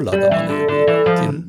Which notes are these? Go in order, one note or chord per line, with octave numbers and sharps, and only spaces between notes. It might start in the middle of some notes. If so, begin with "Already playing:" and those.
G3
E3
D3
D3
E3
F3